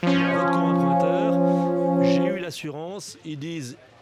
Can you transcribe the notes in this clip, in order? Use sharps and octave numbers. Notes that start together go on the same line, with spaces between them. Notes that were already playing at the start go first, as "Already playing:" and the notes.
F3 C#4